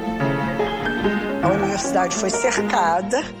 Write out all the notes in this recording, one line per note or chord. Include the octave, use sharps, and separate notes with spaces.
C#3
G#4
G6
G#3
C#4
E2
G5
C#4
D6
A3
A#4
G#3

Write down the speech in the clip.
A universidade foi cercada.